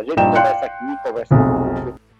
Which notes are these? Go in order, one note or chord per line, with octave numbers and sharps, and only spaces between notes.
A#1 G2 D#4 D5 G5 E7
D5 F5 G5 C6 F#6 C#7
F1 B1 C3 G#3